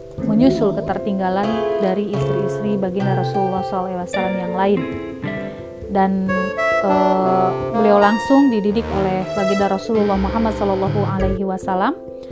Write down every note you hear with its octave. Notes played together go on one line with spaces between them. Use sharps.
D#3 E3 A3 A#3 C4 C#4
A3 E4 F4 G#4
C#3 A3
C3 G5
G4
A#3 A#4 D5
C4 E4 G#4
D3 G3 E5
C#5
E5
D4
C3
A#3
A#5
D#2
E5
G3 G#3 D#4
C2
A2 D3
A1 G2 G4 C#5